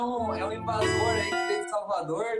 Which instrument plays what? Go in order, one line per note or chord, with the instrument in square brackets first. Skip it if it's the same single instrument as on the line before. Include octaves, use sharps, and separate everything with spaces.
[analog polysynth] F2 A2 A4
[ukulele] E4 F#4 [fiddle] B5
[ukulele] F4 [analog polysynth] F#5